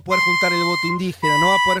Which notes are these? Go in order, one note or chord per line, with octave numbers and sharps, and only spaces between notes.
C6
B5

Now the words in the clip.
poder juntar el voto indígena, no va a poder